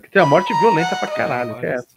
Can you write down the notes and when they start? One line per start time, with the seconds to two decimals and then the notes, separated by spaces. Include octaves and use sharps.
0.19 B5
0.50 A#5
0.80 F#5
1.10 D#5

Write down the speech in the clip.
Que tem a morte violenta pra caralho, que é essa.